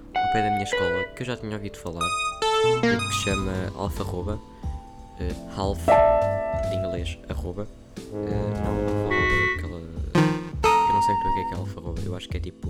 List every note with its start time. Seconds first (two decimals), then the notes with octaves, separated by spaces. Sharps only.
0.16 F#5
0.73 B4
2.01 D#6
2.42 A4
2.83 A#3
2.99 D#6
5.88 D5 E5 A5
8.11 G#2
9.10 F#4 B6
10.15 D#3 F3
10.64 A4 A#5 D#6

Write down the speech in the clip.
ao pé da minha escola que eu já tinha ouvido falar, que, se chama Alfarroba, uh, Half de inglês, arroba. Uh, não, alfarroba, aquela. Eu não sei muito o que é que é alfarroba, eu acho que é tipo